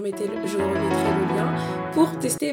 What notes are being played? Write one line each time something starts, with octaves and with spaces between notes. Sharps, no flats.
F#3 E4
A3
E4
A3
F#2 C#4
E3 E4
A3 C#4 F#4
E2 E4 A4
A3
F#4 B4
E3
A2
F#3
A2
E3
C#3